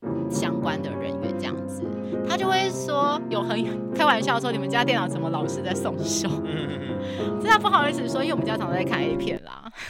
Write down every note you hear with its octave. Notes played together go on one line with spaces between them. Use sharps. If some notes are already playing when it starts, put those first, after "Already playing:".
F2 C#3 E3 G3 A#3
F2 C#3 E3 G3 A#3
G2 G3 C#4
G2 G3 C#4
G2 F3 C4 F4
G2 F3 C4 F4
A#2 F3 G#3 C4
A#2 F3 G#3 C4
C3 G3 C4
C3 G3 C4
C3 F3 A#3 F4
C3 F3 A#3 F4
A#2 G#3 C4
A#2 G#3 C4
C#3 G3 C#4 G4
C#3 G3 C#4 G4
C#3 E3 G3 A#3
C#3 E3 G3 A#3
G2 F3 C4 G4 A#4
G2 F3 C4 G4 A#4
F2 E3 G#3 E4
F2 E3 G#3 E4
G2 F3 C4
G2 F3 C4
C2 A#2 G#3 E4 G#4
C2 A#2 G#3 E4 G#4
C3 E3 A#3 C#4 F4
C3 E3 A#3 C#4 F4
F2 C#3 G3 C4 E4
F2 C#3 G3 C4 E4
A#2 G3 C#4 F4